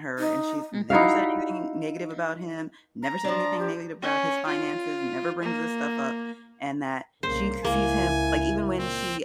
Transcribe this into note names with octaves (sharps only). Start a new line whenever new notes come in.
D#4
D#4 E4 F#4 F5
A#5
F3 D4
G4
C#4
F4
A#3
C2 C#3 A#3 C5
C#2 A#3 E4 G#5
A#2 C4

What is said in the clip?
her, and she's never Mhm. said anything negative about him, never said anything negative about his finances, never brings this stuff up, and that she sees him like even when she